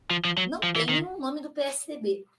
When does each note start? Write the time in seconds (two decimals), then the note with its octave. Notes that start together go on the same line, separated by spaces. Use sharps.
0.11 F3
0.25 F3
0.37 F#3
0.63 F3
0.76 E3
0.89 D#3